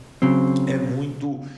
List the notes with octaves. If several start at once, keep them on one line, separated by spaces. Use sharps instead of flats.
C#3 F#3 C4